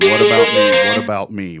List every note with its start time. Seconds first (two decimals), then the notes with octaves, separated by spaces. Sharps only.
0.01 G#3 G4
0.20 G#4
0.37 A#4
0.55 C5
0.73 A#3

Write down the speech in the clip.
What about me? What about me?